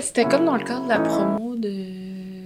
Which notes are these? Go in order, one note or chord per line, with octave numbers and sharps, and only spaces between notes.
C#3 F#3 A#3 C#4 E4
A1 A2 E3 A3 C#4 D#4
E4